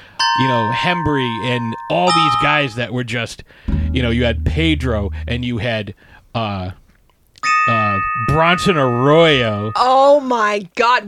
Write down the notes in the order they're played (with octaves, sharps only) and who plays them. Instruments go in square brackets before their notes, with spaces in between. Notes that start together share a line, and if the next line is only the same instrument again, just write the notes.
[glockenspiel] A#5 C6 G6 A6
G#5 D#6 E6 A#6 G7
[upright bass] D#2 C#4
[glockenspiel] D#6 A6 A#6 C#7 D#7 E7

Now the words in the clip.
you know Embree and all these guys that were just, you know, you had Pedro and you had uh, uh, Bronson Arroyo. Oh my God!